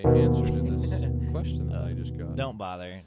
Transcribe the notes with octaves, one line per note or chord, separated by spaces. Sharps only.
D#2 B2